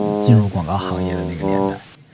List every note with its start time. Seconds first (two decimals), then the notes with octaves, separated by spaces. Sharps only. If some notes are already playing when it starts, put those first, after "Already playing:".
Already playing: G#2
0.78 F#2
1.41 G2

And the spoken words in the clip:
进入广告行业的那个年代。